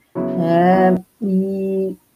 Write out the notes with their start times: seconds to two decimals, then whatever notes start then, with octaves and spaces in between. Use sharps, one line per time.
0.15 C#3 F#3 B3 E4
0.71 F#3 B3 E4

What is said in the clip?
é, e